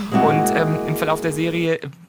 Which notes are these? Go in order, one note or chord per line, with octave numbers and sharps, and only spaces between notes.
G#3 A#3 C4 E4 F#4 D#5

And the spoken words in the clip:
Und ähm, im Verlauf der Serie